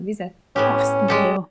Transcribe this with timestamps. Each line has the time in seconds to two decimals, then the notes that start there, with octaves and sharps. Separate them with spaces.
0.56 A2 B3 C#4 G4
1.08 G#3 G4 A4